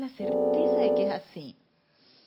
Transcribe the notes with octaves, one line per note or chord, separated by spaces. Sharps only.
F#2 B3 C4 G#4 A4 D5